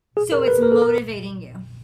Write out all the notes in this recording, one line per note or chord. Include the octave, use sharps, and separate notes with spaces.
G#4
A#4
B4
A#4
A4
A#4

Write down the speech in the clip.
So it's motivating you